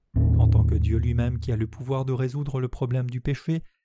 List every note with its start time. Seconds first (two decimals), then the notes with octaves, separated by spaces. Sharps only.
0.16 D#2 A2 C4